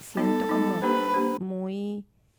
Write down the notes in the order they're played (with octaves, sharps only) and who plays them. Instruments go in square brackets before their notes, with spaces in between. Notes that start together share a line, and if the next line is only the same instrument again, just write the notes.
[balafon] G3 B3 D#4 [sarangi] A4
[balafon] G3 B3 D#4
[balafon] A#3 D4 G4 C5 [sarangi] B4
[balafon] A#3 D4 G4 C5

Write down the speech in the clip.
siento como muy